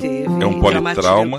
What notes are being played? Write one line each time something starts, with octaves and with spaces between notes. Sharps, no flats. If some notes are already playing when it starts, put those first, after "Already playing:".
Already playing: C4
F3
G4